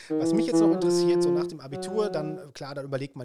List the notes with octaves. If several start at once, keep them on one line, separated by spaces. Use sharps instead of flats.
D#3
E3
E3
F#3
F3
F#3